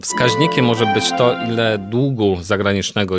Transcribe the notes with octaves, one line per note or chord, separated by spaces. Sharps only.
F3 A3 D4 B5
F3 C4 G5
F5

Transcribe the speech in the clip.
wskaźnikiem może być to, ile długu zagranicznego